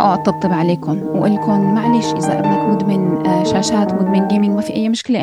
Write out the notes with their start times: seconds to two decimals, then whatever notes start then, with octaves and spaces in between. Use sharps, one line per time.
0.01 D#3 G5
0.14 A5
0.20 D#3
0.28 A5
0.41 D#3 A5
0.61 C4
0.82 D#3
1.01 D#3
1.22 D#3 G5
1.36 A5
1.43 D#3
1.49 A5
1.62 D#3 A5
1.83 D#3 A#5
2.03 D#3 A5
2.23 D4 G5
2.44 D#3 A5
2.65 A3
2.85 D#3
3.05 D#3
3.25 D#4 A#5
3.45 A3
3.65 D#4
3.86 F#3
4.06 D#4 A5
4.18 G5
4.27 A3 A5
4.48 D#4
4.67 A3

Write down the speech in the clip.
أقعد طبطب عليكم وأقول لكم معلش إذا ابنك مدمن آه، شاشات مدمن gaming ما في أي مشكلة.